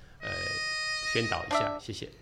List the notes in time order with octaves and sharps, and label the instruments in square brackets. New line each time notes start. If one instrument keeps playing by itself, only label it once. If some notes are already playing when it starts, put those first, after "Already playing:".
[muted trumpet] D#5
[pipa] D4 D5 E5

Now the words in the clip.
呃宣导一下，谢谢。